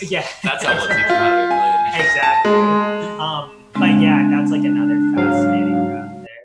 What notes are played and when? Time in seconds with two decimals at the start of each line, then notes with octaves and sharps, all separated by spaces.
0.68 G6
0.91 B6
1.10 F4
1.51 G#5
1.99 A#6
2.23 A5
2.45 G#3
3.75 C#3 G#3 C4 D4
5.17 G#2 F#3 F5